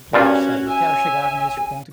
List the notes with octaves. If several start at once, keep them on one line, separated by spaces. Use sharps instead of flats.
G2 A#2 C#4 F4 F#4
C#5 E5 G#5